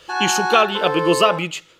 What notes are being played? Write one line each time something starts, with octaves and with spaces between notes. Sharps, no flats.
F#4 G#5 A5
A4 C5